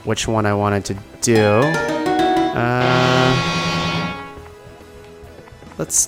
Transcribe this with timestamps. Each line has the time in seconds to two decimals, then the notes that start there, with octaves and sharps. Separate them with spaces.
1.35 G#5
1.62 D5
1.74 A#4
1.88 D#4
2.06 F#4
2.19 E4
2.37 E4
2.81 E2 F3 C#4